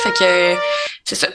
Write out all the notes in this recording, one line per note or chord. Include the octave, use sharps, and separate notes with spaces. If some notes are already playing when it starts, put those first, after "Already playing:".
Already playing: A#4
D5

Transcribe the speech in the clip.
Fait que c'est ça.